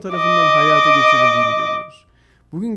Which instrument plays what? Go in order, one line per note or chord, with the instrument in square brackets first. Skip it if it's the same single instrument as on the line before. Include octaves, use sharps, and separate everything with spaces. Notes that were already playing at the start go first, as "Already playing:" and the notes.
[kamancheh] D#5 D6